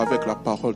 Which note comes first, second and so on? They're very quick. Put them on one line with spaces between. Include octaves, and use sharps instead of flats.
G#5 A#4 D#5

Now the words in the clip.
avec la parole